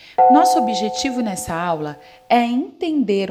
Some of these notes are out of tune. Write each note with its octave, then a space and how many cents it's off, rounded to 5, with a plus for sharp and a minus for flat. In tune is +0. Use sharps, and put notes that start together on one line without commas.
C5 -30 F#5 +0 A5 +0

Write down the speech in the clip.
Nosso objetivo nessa aula é entender